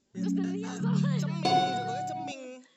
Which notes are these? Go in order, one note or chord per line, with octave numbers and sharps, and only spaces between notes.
A#2 F#3 A3 C#4
D3 F#3 A3
A#2 G3 B3 D#4 F#4 F#5
G#3 C#4 E4